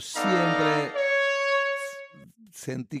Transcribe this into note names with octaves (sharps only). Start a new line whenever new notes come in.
B3 D#4 A4 D5 F5 A#5
C#5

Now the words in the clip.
siempre sentí